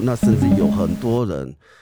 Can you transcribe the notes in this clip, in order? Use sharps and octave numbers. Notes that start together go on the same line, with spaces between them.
G#3
C#3
C#4
G3
G#3